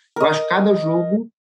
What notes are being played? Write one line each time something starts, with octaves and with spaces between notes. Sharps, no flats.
A#4 D#5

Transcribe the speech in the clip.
Eu acho que cada jogo,